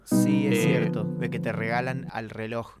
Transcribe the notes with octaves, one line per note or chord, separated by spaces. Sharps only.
B2 G3 B3 D#4
D3 F3 B3